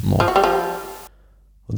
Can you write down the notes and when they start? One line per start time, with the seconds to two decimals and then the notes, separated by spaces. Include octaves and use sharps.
0.20 F3
0.28 F#4
0.36 G3
0.44 F3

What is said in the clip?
Mm. nå. Og